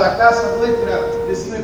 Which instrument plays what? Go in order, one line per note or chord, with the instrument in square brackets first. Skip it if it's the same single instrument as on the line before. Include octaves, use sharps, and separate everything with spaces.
[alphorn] A#4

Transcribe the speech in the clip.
la casa nuestra, decirme,